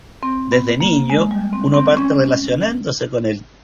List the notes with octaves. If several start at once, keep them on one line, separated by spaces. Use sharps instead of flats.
C4
B3
A#3
G#3
G3
C4
C4
C#4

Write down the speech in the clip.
desde niño uno parte relacionándose con el